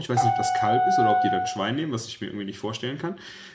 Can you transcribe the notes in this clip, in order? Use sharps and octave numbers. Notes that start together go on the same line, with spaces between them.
F#5 G5